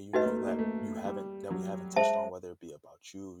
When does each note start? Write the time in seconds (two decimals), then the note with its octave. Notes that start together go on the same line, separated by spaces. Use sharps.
0.13 A3 D#4 F#4 B4 D#5
0.25 A#3
0.36 A3
0.47 A#3
0.59 A3
1.05 G3
1.51 F#3
1.96 G#3 C5 E5 A5